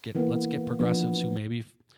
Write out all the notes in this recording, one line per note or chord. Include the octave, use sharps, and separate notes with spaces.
E3 A#3 B3
F3 B3 D4